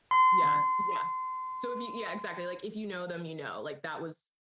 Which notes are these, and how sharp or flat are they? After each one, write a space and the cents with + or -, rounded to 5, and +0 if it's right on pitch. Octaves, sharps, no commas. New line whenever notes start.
C6 -30